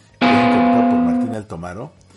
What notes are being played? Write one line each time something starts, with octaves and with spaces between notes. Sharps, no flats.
B3 B4 C5 F5 G#5